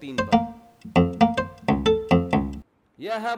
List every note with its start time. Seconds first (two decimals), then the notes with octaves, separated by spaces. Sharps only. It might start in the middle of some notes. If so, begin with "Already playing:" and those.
0.18 C5
0.33 A#3
0.96 F2
1.21 A#3
1.38 C5
1.69 C#2
1.86 A4
2.11 F2
2.33 C#2